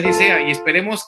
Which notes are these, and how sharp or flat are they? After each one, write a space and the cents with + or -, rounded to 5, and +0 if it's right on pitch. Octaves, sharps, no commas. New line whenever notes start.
F4 +0 A4 +0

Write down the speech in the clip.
así sea y esperemos